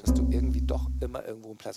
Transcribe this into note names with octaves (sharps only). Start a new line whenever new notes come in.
C2 B3 C4